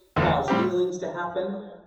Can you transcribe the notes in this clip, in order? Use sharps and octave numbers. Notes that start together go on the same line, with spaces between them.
F#1 E2 D3 A3 D4
A2 G3 C4 G4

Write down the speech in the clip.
cause healings to happen.